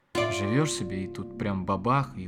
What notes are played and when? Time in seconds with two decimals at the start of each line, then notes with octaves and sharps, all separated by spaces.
0.15 F4 D5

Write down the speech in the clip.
Живешь себе и тут прям бабах и